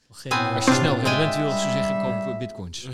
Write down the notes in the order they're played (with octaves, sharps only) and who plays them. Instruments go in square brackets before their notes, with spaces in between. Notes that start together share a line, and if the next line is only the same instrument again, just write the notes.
[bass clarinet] A2 [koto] B3 C4 G#5
[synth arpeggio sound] C4 [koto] D4 F4
[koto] G#3 G5 G#5 [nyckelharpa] E5
[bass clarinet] G3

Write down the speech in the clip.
Geen, Als je boel, snel rendement wil, zou je zeggen, koop bitcoins.